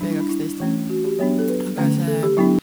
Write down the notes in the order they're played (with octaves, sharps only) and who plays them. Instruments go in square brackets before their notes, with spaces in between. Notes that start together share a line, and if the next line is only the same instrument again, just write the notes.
[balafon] G3 D4
E4
D4
E4
E3 A3 C#4
F#4
G4
F#3 B3 D4 C#5
A4
B4
D3 A3 C#4
A4
G4
F#3 B3 D4 E4